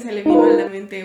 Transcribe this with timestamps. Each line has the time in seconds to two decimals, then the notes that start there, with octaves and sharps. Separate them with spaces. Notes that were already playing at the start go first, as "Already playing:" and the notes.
0.26 D#4
0.30 F4
0.34 B4
0.39 A#4